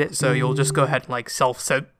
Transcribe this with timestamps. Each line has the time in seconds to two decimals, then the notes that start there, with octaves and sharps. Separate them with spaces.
0.21 D3 G4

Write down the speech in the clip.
it. So you'll just go ahead and like self